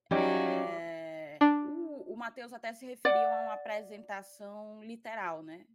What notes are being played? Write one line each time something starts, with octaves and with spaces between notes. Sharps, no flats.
F#3 G3 C#4 D#4 D6
D4
D5 F#5